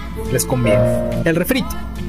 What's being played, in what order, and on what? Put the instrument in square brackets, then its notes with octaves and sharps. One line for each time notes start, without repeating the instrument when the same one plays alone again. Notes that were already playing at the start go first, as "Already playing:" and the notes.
[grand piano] A3
[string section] A#2 [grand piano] C5 D#5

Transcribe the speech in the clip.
les conviene, el refrito.